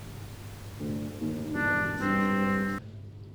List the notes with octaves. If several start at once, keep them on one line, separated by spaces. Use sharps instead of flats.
D2
D#2
E1 D4
G2 C4